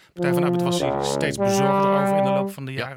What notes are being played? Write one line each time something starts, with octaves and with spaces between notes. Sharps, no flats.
F3
C#2
G3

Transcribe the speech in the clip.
Partij van de Arbeid was hij steeds bezorgder over in de loop van de jaren